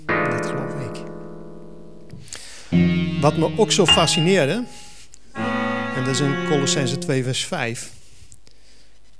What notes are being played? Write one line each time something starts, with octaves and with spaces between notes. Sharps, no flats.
E3 G#3 A3 D4 D#4 F4
F2 D#3
G#5 F7
A2 B3 C#4
F3 F#4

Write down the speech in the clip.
Dat geloof ik. Wat me ook zo fascineerde, en dat is in Colossense 2 vers 5.